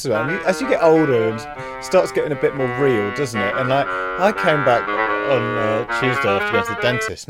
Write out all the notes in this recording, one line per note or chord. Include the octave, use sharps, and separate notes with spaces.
D#3
E3
D#3
C3
D#3
E3
F3
D3
C3
C3
B2
B2
F#2
G2
F#2
G2
G#2
A2
G#2
A#2
B2
C#3
G3
G#3
A#3
A#3
G#3
A3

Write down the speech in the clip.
is about. And you, as you get older and starts getting a bit more real, doesn't it? And like I came back on uh, Tuesday after going to the dentist,